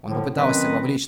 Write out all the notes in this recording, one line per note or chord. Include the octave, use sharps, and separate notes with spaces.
A2 D3 F3
D#3 F#3 C4 C#4 B4 D#5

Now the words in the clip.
Он попытался вовлечь